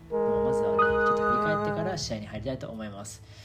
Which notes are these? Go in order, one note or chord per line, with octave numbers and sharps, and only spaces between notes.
G#3 A#4
D#6 F#6